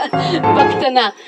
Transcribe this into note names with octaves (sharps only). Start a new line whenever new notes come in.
G#1 F5
G#2 F3 A4 A5
G#4 G#5